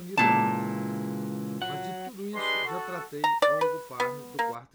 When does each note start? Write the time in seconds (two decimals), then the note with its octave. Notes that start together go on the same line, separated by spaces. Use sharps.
0.17 A#2 C#3 E3 G#3 A5
1.62 F#3 F#5
2.35 G#3 D4 G4 B4 C6
2.65 F#4 A4
3.24 A#5
3.42 D5
3.61 B4
4.00 B3
4.39 A#3